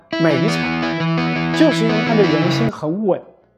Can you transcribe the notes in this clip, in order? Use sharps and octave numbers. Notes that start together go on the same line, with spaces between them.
E4
E3
B3
E3
E4
E3
B3
E3
E4
E3
B3
E3
E4
C#3